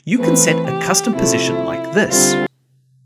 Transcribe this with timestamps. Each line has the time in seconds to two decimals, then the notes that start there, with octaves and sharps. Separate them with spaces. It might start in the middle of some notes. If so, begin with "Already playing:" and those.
0.18 E3 A3 C4 B4
0.65 G4
1.13 C3 F3 A3 E4
2.10 D3 G3 C4 F4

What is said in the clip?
You can set a custom position like this,